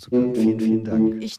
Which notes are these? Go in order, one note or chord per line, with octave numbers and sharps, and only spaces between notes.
B2
A2
A2
A2